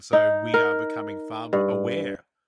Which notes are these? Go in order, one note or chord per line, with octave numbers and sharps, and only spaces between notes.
D#4
A#4
G2